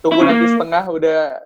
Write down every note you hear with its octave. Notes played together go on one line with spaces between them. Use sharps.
E4
C#3
A#3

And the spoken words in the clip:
Tunggu nanti setengah udah